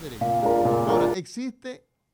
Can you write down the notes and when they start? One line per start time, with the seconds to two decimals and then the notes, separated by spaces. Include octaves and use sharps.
0.21 A#2 F5
0.42 G#3 D4 F4 A#4
0.65 A#2
0.86 G#3 D4 F4 A#4